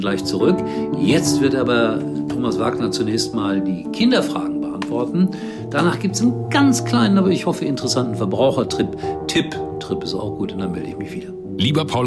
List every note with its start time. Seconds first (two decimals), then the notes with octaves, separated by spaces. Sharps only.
0.06 D2
0.23 D2
0.40 A3
0.58 D2
0.75 A3
0.92 D3
1.10 D2
1.26 D2
1.44 D2
1.61 D2
1.79 A3
1.95 D3
2.13 A3
2.30 D2
2.47 D2
2.64 D2
2.82 D#3
2.99 F#4
3.16 D#3
3.33 D4
3.51 D#3
3.68 D4
3.85 A3
4.03 D4
4.20 D#3
4.37 D4
4.54 A3
4.72 D4
4.89 D#3
5.06 A3
5.23 D#3
5.40 A3
5.58 A#2
5.75 A3
5.93 A3
6.09 A#2
6.26 A#2
6.44 A#2
6.61 A#2
6.78 D#4
6.96 A3
7.13 A3
7.30 D#4
7.47 F#3
7.65 D#4
7.82 A#2
7.99 F#3
8.16 F#3
8.34 D#2
8.51 D#3
8.68 D#2
8.86 D#3
9.03 D#2
9.20 D#3
9.38 D#3
9.54 D#2
9.72 D#2
9.89 D#2
10.06 D#3
10.24 D#2
10.41 A3
10.58 D#2
10.75 D#3
10.92 D#2
11.10 F#3
11.27 F#3
11.44 G2
11.61 G2
11.79 F#3